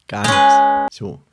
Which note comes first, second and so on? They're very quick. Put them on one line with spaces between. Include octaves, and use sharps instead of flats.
G#3 C#4 B4